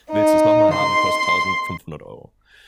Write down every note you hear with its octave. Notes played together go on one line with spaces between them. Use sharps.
D#4
C6